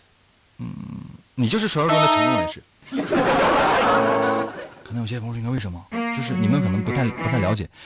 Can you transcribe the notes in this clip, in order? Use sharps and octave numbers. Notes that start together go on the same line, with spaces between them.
D#4 A4 E5
A2 C#4 E4 A#4 C#5 G5
A#3
F#3
B2
E3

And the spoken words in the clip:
嗯，你就是传说中的成功人士。可能有些朋友说，应该为什么？就是你们可能不太不太了解，